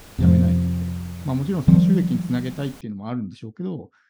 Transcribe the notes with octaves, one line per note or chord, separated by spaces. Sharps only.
F2 C3 F3
D#3 F3 G3